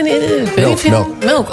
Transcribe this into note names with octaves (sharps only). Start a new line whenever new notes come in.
A#4
G#4
G4
F4
D#4
C5